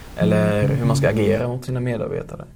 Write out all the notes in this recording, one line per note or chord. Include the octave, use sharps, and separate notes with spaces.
F3
C#3
C#3
G#3